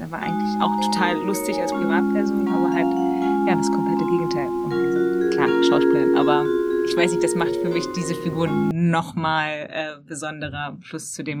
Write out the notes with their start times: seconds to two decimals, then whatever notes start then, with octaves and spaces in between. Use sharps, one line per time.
0.21 G#3 D#4 F#4 G#5
0.41 G#5
0.59 A#5
0.78 C5
0.96 A#3 D#4 F#4 A#4
1.33 C#5
1.52 G#5
1.72 G#3 C#4 F4
2.46 F#3 A#3 C#4 F4 G#5
2.72 F5
2.97 F#5
3.22 G#3 C#4 F4 G#5
3.47 A#5
3.71 G#5
3.97 C4 F4
4.71 F#3 C#4 F4 A#4
4.96 F#4
5.21 G#4
5.47 A#3 C#4 F4 A#4
5.70 G#4
5.95 A#4
6.21 C4 F4 G#4
6.45 F#4
6.70 G#4
6.97 A#3 F4 G#4
7.21 A#4
7.45 C#5
7.71 C4 D#4 F#4 C5
7.96 A#4
8.46 G#3 C#4 F4